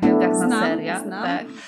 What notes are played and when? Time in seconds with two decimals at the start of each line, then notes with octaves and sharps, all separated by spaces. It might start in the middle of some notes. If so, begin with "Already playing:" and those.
0.03 A3 B3 D4 E4